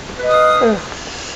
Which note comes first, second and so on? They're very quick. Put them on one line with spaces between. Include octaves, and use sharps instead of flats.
B4 D#5 D#6 F5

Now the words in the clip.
嗯。